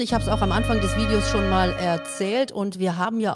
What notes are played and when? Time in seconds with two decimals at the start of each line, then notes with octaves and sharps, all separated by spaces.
0.12 G1 C#4 D#5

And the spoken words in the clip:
Ich habe es auch am Anfang des Videos schon mal erzählt und wir haben ja